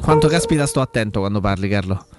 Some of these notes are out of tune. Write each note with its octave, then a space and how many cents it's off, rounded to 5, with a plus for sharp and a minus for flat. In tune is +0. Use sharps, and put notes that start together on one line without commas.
A#4 -35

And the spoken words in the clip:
Quanto caspita sto attento quando parli Carlo?